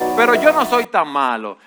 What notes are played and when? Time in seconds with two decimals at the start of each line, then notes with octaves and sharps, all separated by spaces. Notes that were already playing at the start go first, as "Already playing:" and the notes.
Already playing: F#3 B3 D#4 D5
0.35 E5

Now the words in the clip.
pero yo no soy tan malo.